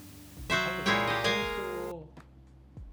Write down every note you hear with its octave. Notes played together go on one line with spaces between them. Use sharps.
F#3 F#4 C5 E5
A#2 G#3 A#3 E4 C#5 G5
G4 D#5
G#3 A#4 F5 G#5